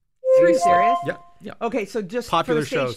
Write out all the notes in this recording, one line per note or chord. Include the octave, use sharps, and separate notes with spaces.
C5
F5 C6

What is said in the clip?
Are you serious? Yeah. Yeah. Okay, so just Popular for the stage shows.